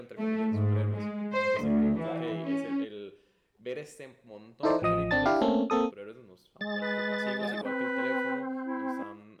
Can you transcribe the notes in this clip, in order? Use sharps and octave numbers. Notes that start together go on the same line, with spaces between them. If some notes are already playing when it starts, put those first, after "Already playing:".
A3
G#2
G#3
C5
D2
E3
C#4
D#4 E4 A4 C5 D5
A1 F3 D#5 D#6
G#1 C4 D4 A5 A6
D4 E4 G4 F5
A3 A#3 C4 C#4 A4
A#3 C4 A4 D#6
G#3 A6
B4
C4 B4
E4